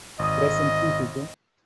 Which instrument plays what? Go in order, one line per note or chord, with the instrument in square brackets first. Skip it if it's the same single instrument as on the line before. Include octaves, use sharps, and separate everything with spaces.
[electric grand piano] G#1 D#6 [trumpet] D#5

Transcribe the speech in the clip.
precientífico,